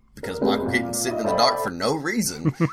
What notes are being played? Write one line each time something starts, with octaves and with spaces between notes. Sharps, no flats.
A#4
C3 G#3 A3 C4 B4
A#2
D#5 E5
A4 C5 D5 E5 G5 B5